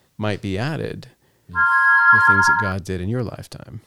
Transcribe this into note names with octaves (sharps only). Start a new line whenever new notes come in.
A#5 C6 F6 G#6